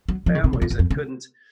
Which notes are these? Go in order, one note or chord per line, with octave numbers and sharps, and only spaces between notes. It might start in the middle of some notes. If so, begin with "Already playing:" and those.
F#3
F3
C#3
C3
G#2
F2
F#2
F2
C#3